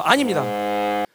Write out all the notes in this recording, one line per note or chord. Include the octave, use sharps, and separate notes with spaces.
G#2